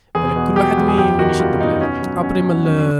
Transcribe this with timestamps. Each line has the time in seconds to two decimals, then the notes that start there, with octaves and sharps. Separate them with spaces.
0.15 E2 G#4
0.36 B2
0.56 F#3 G4
0.77 E2
0.88 G#4
0.98 F#2 G4
1.19 D#3 F#4
1.40 G3 F4
1.60 F#2 D#4
1.81 B2 C#4
2.02 F#3
2.23 B2 C#4
2.43 F#3
2.64 E2 C#4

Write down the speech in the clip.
بالك كل واحد وين وين يشد بلاد. après من